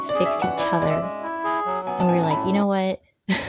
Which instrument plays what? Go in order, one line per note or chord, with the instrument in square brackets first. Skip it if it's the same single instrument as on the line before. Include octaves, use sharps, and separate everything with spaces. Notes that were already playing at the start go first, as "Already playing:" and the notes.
Already playing: [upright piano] C#6
D5
[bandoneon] G#4
[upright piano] E5
[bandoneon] E3
[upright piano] F#5
[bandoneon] E4 [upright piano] D5
[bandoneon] G#3 [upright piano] D5
[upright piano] E5
[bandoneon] G#3
E4
G#4
F#3
[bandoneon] B3 [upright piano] G#5
[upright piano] A5
[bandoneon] A2 [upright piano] G#5
[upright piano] A5
[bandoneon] A2 [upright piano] B5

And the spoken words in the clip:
fix each other. And we were like, "You know what?